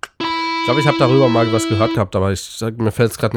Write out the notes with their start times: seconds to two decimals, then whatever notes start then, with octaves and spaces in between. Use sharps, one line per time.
0.21 E4 B5